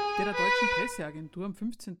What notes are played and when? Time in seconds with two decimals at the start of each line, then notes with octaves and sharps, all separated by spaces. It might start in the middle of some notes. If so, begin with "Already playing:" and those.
Already playing: G#4
0.35 B4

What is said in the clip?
der der deutschen Presseagentur am 15.